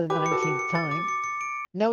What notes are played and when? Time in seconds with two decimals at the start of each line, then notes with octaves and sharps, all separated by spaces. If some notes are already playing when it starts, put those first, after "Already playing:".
0.10 G4 B4 D6
0.26 C#7
0.31 F#4 A4
0.43 C#7
0.59 C#7
0.75 A6
0.91 D6
1.08 C#7
1.24 C#7
1.41 D7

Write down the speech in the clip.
the 19th time. No,